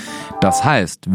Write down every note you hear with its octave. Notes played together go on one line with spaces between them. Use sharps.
D3 D4
E4
D3 G4
C4